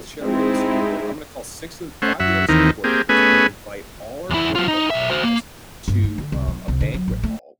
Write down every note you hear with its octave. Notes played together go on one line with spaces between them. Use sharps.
G#3 C4 D#4 E4 G#4
A3 C#4 C5 F#5
F#2 E5 F#5
D#2 D#3 E3 A#3 C4 D#4
A#3 C4 G4 G#4
A3 B3 C#4 G#4 B4 G#5
E2 E4
F#3 F4
D#4
B1 E5
F#4 C5
A#3
G2
A3
D3
C2
F#3
C2
D3
F#3
A1
A3